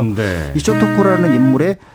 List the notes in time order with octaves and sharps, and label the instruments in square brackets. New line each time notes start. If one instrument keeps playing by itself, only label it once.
[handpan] B2 G#3 [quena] D#4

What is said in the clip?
음, 네. 이 쇼토쿠라는 인물의